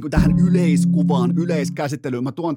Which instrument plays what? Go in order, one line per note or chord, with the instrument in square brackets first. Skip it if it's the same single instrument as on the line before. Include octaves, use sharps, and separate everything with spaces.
[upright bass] C#3 F3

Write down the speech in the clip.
kuin tähän yleiskuvaan, yleiskäsittelyyn. Mä tuon